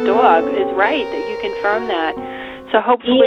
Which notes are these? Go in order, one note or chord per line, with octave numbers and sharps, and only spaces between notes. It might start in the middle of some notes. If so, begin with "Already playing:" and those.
Already playing: B3 A4
C4
C#4
G4
A#4
F#4
C4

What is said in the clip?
dog is right. That you confirm that. So hopefully